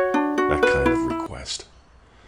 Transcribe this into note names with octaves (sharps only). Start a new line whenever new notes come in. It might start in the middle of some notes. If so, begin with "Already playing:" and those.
Already playing: F#4 C#5
D4
F#4
B4
E4
E4